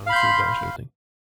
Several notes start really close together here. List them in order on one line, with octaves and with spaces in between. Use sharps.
F5 B5 G6 C6